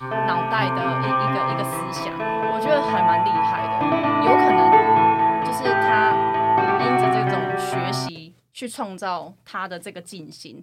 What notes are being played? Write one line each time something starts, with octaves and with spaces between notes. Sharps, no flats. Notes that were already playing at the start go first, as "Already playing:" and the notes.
Already playing: C3
A3
C3
C3
C3
C3 C4
C3
E3
E3
E3
A3
A3
E3
A2
A2
E3
A2
E3 D4
E4
A2 D4
A2 F#4
A2
A2 A4
E3
A2
E3
A2 G4
A2
E3
A2
G3 F#4
G4
C3 F#4
C3
G3
G3
C3